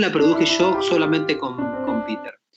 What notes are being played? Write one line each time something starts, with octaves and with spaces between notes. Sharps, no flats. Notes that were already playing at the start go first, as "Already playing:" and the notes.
D4
E4
E4
F4
G4
F4
F4
D4
C4
D4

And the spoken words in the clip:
la produje yo solamente con, con Peter.